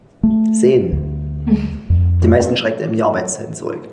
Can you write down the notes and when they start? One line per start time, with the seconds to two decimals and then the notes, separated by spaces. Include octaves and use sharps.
0.23 A3
0.93 D2
1.90 F2